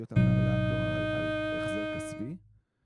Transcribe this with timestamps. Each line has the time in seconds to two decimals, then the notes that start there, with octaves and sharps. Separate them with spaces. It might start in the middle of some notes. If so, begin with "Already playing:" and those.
0.16 G#1 B2 F#3 D#4